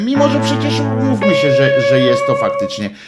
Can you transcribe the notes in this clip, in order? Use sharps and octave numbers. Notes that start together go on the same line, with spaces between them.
A2
C#5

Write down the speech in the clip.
mimo że przecież umówmy się, że, że jest to faktycznie